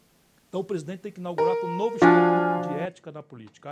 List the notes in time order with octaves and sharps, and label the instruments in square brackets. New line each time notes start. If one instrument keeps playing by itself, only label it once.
[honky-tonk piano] A#4
[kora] F3 D4 F#4 [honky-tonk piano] F4 G#5